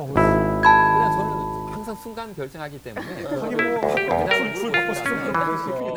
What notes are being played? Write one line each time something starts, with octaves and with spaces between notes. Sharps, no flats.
G#1 E4
A5 B5 G#6
E4
D2
G4
E2
A#4
F4
C#4
E3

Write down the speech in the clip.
아, 왜요? 그냥 저는 항상 순간 결정하기 때문에 하긴 뭐 학과도 줄 물어보신다면 바꿨었어. 그러니까.